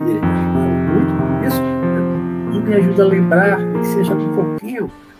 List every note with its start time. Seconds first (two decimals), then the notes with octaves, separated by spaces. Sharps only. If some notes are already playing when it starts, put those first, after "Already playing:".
Already playing: D#3 D#4
0.22 F2
0.55 C3
0.87 D#3
1.19 C3
1.51 C4
1.83 F3
2.15 F3
2.47 A#2
2.79 F3
3.11 F3
3.44 G#4
3.75 A#3
4.08 D#3
4.40 D#3